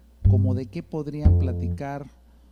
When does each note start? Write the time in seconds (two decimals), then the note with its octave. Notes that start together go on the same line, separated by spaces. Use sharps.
0.25 G2
1.25 F2